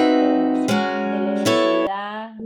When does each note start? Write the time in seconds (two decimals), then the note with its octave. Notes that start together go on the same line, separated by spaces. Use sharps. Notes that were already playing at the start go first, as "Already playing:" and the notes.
Already playing: C4 D#4 F#4 B4 E5
0.68 G#3 C#4 F#4 A#4
1.45 B3 E4 A4 C#5